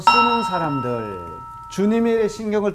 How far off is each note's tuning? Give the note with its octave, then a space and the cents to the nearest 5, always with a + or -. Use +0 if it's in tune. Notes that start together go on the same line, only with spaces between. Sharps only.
A#5 +0 E6 +0